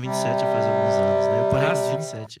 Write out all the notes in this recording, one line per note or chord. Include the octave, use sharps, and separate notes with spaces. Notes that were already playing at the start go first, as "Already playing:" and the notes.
C3 G3